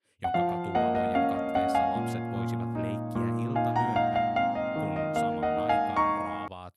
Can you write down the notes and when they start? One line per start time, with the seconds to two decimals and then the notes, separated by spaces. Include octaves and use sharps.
0.24 F#5
0.34 F3 F5
0.75 A#3 D#5 F#5
0.95 D#5 F#5
1.15 C#4 F5
1.35 D#5
1.55 C#4 D#5 F#5
1.75 F5 G#5
1.95 A#2
2.36 A#2
2.75 D#4
3.15 A#2
3.55 D#4 F5 G#5
3.76 F#5 A#5
3.96 D#4 F5
4.16 F5
4.36 C4 F5
4.55 D#5
4.76 D#3
4.96 D#5
5.16 A#3 F5
5.43 D#5 F#5
5.56 D#4
5.69 F5 G#5
5.96 D#4 A#5 C#6